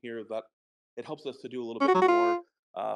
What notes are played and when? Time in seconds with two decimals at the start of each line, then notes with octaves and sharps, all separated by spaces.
1.81 C#4
1.88 F#4
1.95 F#3
2.02 F#4
2.08 F4